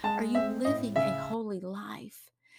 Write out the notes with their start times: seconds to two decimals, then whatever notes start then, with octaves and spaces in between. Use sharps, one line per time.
0.03 G#3 A5
0.34 C4 E5
0.65 A2 D#5
0.96 C#3 E5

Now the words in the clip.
Are you living a holy life?